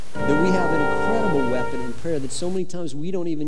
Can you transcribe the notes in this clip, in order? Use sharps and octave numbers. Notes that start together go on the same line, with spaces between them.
C2 A#2 D3 G3 C4 A#4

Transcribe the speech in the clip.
that we have an incredible weapon in prayer that so many times we don't even